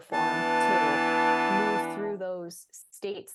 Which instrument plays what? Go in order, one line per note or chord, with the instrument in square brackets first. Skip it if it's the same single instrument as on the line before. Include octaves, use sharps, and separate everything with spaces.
[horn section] E3 B3 D4 [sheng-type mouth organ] A5